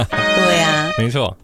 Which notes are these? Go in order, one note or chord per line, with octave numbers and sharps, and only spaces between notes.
F#3 G#3 D#4 D#5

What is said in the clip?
对啊，没错。